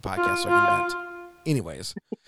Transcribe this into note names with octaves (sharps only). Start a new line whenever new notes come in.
F4
F4